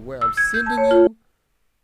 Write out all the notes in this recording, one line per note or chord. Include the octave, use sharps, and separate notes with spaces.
E6
G#6
G6
A5
C#5
F4